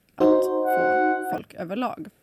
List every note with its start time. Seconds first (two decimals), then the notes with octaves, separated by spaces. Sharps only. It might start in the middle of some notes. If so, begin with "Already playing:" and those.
0.20 D#4 F#4 C5
0.65 F#5